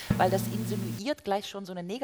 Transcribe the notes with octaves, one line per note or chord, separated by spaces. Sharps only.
A#2 F#3 G#3 A3